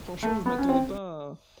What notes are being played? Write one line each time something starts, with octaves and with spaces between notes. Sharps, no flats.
A3
B3
C#4
C4